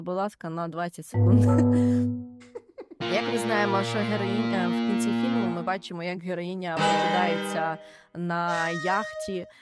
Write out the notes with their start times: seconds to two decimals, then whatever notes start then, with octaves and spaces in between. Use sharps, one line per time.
1.14 G#2 B3
1.46 C#5 A5 E6
3.02 A#3 F4
6.77 D#3 G3 B4
8.47 D#5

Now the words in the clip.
будь ласка, на 20 секунд. Як ми знаємо, що героїня е, в кінці фільму ми бачимо, як героїня прокидається на яхті